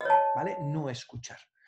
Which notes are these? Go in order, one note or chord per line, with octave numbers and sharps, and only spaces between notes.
C#5 D#5 A5